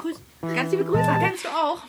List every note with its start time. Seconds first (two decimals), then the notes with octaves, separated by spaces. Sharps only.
0.43 E3
0.94 A#2 E3 G#3 B3 A5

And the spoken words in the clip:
Grüße. Ganz liebe Grüße. Kennst du auch?